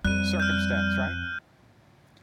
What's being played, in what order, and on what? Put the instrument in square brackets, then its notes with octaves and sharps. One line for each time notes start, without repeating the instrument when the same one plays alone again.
[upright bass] F2 [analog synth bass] G3 [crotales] F#6 D#7
[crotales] F6 G6